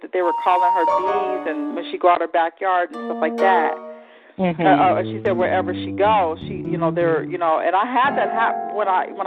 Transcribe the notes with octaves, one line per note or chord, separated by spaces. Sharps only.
A#5
D5 C#6 D6
G#4 D#5 F#5
D4
A#3 D5
F#4 A#4 D#5
A2
A#2
G2
F#2
D2
E3
D3
A3 A#3 C4 F#4 G#4 F5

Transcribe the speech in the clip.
that they were calling her bees and when she go out her backyard and stuff like that Mm-hmm. uh, uh, she said wherever she goes, she, you know, they're, you know, and I had that happen when I when